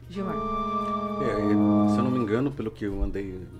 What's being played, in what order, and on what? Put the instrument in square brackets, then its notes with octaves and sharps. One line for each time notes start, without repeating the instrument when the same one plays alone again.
[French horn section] G#3 A3 [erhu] D6
[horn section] G#2 [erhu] D6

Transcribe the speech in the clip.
Gilmar. É, é, se eu não me engano, pelo que eu andei